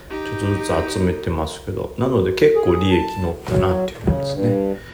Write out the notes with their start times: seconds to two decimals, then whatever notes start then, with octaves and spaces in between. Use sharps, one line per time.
0.10 D#4 G4
2.56 G#4
2.91 A5
3.49 F#3
4.06 C#3
4.33 G2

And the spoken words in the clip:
ちょっとずつ集めてますけど。なので結構利益乗ったなっていうやつね。